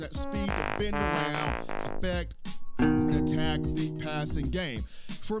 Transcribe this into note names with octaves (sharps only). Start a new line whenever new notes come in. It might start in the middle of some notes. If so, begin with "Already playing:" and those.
C#4
G#1
D3
A#1
G#1
B2 D#3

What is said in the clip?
that speed to bend around, affect and attack the passing game. For